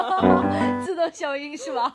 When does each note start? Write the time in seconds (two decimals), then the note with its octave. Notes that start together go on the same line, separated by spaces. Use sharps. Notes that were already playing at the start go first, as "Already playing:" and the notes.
0.23 F#2 B3
0.42 G2
0.61 B3